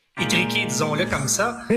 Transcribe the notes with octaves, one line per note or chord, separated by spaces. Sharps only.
A#2 C#3 G#3 D#4 F4 G4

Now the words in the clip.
étriqués, disons-le comme ça.